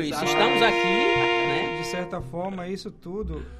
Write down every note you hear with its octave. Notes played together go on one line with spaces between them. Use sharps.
F4 A#4